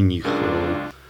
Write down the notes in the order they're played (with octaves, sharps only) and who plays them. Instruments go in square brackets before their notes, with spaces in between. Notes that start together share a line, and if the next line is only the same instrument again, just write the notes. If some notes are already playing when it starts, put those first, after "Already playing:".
[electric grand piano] C#2 F#2 [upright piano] C#3 A#4 [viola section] D4 F4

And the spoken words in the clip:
них э,